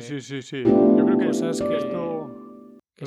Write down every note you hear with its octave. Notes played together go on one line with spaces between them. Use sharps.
A3 B3 D4 E4 F4 G4
D5